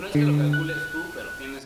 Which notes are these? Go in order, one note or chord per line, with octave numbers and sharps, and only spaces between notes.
D3
F#6